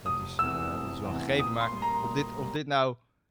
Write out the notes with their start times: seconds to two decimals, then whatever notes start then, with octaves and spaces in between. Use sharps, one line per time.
0.06 F1 D#6
0.39 E2 C3 E3 E6
0.73 F1
1.05 E2 C3 E3
1.39 A#2 D#6
1.61 C6
1.71 G3 A#3
1.82 A#5
2.05 A#2
2.38 G3 A#3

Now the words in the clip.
Dat is, dat is wel een gegeven. Maar of dit, of dit nou